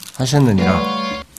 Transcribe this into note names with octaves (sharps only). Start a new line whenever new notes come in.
G3 A3 F4 B4 C#5 D5 F#5